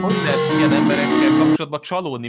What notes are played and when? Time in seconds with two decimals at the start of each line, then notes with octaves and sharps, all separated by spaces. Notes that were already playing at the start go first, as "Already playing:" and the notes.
Already playing: F#3
0.09 C#3 G#4
0.29 C#3 A#4
0.49 F#3 D#4
0.70 A#3 D#4
0.86 D#4
0.89 C#4 F#4
1.10 C#4 D#4
1.30 C#3